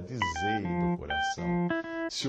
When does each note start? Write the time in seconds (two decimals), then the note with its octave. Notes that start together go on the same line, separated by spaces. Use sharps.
0.22 B5
0.36 G5
0.65 F3
1.10 G5
1.38 F3
1.70 E4
1.84 E4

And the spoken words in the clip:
dizei do coração. Se